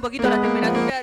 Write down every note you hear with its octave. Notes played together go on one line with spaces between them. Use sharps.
A#3
G#3 B3
A#3
F3 B3
A#3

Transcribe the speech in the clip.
poquito la temperatura.